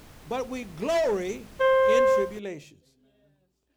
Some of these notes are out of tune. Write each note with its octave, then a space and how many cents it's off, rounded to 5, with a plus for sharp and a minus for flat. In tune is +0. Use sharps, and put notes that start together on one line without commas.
C5 +15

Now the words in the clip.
but we glory in tribulations.